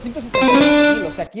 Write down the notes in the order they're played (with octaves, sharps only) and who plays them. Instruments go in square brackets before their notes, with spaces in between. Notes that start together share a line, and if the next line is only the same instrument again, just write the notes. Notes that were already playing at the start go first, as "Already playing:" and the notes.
[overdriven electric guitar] C5
C4
B4
C#4
D4